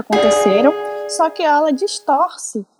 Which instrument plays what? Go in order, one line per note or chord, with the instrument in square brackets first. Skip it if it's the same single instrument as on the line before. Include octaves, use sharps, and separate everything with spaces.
[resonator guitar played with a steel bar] G#4 [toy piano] D5 F#5